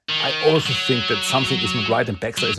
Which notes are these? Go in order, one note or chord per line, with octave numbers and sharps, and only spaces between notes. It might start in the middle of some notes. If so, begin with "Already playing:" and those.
D#3
F#3
F#3